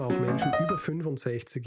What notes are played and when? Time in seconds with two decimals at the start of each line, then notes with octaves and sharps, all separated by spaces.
0.10 F#3
0.28 A1
0.42 F#5
0.53 D#5
0.69 D#6